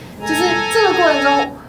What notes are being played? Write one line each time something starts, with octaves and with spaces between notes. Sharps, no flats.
A4 G#5 A#5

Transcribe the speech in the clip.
就是这个过程中